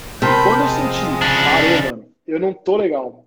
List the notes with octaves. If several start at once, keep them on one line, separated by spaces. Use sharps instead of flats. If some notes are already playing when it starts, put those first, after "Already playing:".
C3 A#4 C5 A5 B5 G6
F3 G#3 D#5
C#3 D4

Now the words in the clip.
E quando eu senti, parou, mano, eu não tô legal.